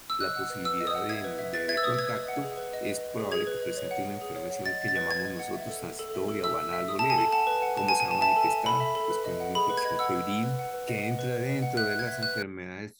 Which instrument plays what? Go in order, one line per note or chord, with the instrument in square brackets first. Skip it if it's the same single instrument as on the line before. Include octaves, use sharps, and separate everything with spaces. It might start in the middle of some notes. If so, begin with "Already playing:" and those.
[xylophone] E6
D#5 F#6
F#5
B4
B4 E6
D#5
D#6
F#5
E5 G#6
B4
E5
B4 A6
E5 G#6
E6
B4 D#6
B4 G#6
D#5
F#5
G#4
B4
D#5
B4
D#5
G#4
G#4 G#6
B4
D#5
C#5
F#5
G#4
G#4
C#5
F#5
D#5 A6
F#5
A6
B4
B4 G#6
D#5
F#5
E5
A4
E5
A4
E5
A4
E5 E6
A4
E5
A4 D#6
A5
E5
G#5
A4 A5
F#5 A5
B4
F#5
B4 A5
G#5
F#5
G#5
B4 A5
E5 A5
A4
E5
A4 B5
E5
A4
B4
D#5
F#5
G#4 B5
B4
G#6
D#5
F#5 E6
B4
F#5
B4
F#5
B4
D#5
F#5
B4
B4
D#5
F#5
E5 F#6
B4
G#6
E5
B4 F#6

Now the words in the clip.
la posibilidad de, de- contacto, es probable que presente una enfermedad que llamamos nosotros transitoria o banal o leve. ¿Cómo se va a manifestar? Pues con una infección febril que entra dentro de las enfermedades